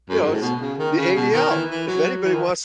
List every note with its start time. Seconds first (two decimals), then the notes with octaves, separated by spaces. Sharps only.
0.09 F#2
0.21 G#2
0.32 A2
0.42 B2
0.61 C#3
0.78 D#3
0.97 C#3
1.15 B2
1.33 D#3
1.51 E3
1.70 E3
1.88 F#3
2.24 E3
2.33 D#3